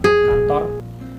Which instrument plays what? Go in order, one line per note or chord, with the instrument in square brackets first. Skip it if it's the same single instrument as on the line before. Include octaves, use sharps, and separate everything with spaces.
[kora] G#4